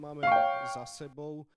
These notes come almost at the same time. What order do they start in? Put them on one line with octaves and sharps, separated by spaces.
F5 C#6 G5 C#5